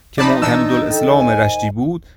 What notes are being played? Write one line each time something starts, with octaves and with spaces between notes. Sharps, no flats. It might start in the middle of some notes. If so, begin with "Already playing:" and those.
F3 D#4 D5 A5 B5
D#3 E3 D4 E6
A4 G5
C5 G#5